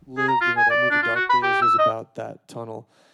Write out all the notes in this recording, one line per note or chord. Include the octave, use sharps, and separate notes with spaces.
G#4
A#5
F4
G#5
D5
D4
F4
F#4
B5
G4
E6
D#5